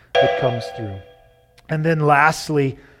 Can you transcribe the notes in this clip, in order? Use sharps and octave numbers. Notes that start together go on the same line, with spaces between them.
B4 C#5 E5 F5 G5